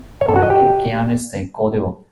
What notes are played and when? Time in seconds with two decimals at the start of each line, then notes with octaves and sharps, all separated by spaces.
0.21 C#5
0.29 A4
0.36 F#4
0.43 D#5
0.50 G4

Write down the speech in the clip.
看了给给那生高对不？